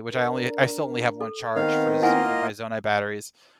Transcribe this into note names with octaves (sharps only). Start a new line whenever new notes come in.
D4 A#4
A4
D#3 B3 C4 F5
A#3 E4 F4 D#5 F#5 G#5